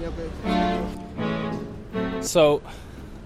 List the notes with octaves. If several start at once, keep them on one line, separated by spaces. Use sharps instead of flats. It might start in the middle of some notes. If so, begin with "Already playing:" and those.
F#3 A3 D4 F4
A2 E3 G#3 C#4
A2 F#3 A3 C4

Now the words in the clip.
Yeah. Thank you. So,